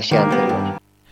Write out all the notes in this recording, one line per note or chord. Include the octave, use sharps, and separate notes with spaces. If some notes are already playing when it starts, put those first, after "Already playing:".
D#3 A#3
G3 B3
G2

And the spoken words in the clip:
și antrenor.